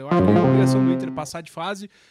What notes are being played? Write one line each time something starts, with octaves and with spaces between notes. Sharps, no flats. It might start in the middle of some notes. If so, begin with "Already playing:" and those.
F3
F#2
G#2
F3
C3